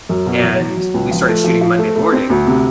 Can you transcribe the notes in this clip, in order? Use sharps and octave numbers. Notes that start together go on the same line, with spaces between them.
F#2
B2
F#3
F#3
F#3
C#2
F3
A3
F3
F4
A3
A3
C4
D2
C3